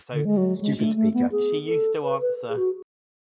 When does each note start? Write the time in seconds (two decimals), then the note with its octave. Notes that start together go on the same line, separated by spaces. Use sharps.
0.13 D3
0.25 G#3
0.37 F#3
0.61 G#3
0.78 A3
0.96 A3
1.14 B3
1.32 G#4
1.67 A4
2.03 B4
2.22 B4
2.49 G#4
2.57 F#4